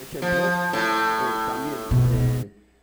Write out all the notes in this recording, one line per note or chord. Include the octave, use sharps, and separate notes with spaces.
F3
A2
B2